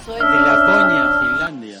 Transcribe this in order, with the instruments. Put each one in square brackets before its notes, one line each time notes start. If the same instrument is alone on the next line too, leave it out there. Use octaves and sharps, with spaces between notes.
[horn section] C#4 D4 [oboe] E5 [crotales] F6